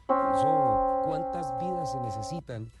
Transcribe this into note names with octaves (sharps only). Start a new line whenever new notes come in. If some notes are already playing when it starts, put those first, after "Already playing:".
C4 C#4